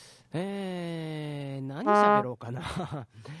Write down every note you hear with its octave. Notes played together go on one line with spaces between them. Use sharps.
G#3